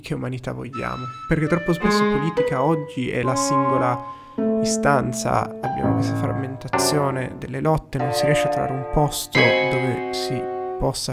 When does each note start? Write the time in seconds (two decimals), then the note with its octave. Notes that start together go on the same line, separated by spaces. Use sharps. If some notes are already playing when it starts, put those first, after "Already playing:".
0.73 E6
1.46 D5
1.81 G#3 C6
2.37 B4
3.24 C#4 C6
4.38 A3
5.64 G5
5.83 A1
6.73 F#2 C3 D4
7.99 D3 F3
9.35 C4 F#4 C5 D#5 G#5 B5 C7 C#7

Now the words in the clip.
che umanità vogliamo. Perché troppo spesso politica oggi è la singola istanza, abbiamo questa frammentazione delle lotte, non si riesce a trovare un posto dove si possa